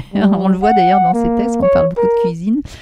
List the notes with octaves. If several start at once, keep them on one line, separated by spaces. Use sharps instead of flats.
G3
F#5
A#3
C#5
A#4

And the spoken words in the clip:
on le voit d'ailleurs dans ses textes, on parle beaucoup de cuisine.